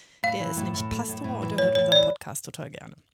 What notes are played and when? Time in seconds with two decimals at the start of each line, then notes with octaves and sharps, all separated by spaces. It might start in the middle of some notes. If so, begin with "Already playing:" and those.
0.23 A2 F5
0.40 E3
0.57 A2
0.74 A2
0.91 A3
1.08 A2
1.24 A2
1.42 E3
1.58 A2 C#5
1.75 A2 C#5
1.92 E3 D5